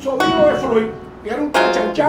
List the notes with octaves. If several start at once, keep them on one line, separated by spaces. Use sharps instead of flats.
F#4
F#3 G#3 F4 C5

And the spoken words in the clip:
sobrino de Floyd, que era un cachanchán.